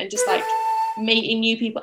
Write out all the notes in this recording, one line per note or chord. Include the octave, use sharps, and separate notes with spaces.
B4
A4
A5